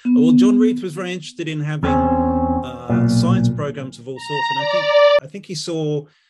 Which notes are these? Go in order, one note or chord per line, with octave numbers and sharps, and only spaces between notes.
B3
E2 C4 C#4
B1 A#2
A#5
D5